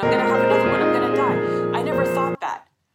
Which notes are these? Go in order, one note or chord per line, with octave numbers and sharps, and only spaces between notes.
A#2 G#3 C4 A#4
A#4
C5
G#4
A#2 G#3 C4 F4
D#4
G#4
A#2 F3 A#3
A#2 F3 A#3 C5